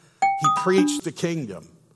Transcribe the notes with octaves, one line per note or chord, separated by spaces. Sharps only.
G5
D#6
B5
D4